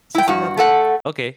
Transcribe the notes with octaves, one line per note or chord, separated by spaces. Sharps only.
E4 G5
G2 F#4
A3 A4 F#5